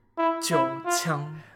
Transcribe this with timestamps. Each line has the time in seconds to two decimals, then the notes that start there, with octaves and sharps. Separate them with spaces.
0.18 E4
0.52 E4
0.86 F4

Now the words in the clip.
酒枪。